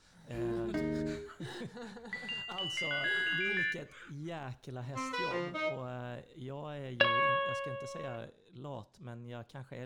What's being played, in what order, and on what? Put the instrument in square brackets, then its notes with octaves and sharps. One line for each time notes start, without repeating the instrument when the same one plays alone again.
[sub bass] A1 [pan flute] F4
[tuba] D#2 [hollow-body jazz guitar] D#4 [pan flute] G#4
[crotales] B6
F7
F#7
C7
F#6
G#6
F7
D7
A6
[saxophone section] C4
B4
F3
D#4
[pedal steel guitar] C#5 C#6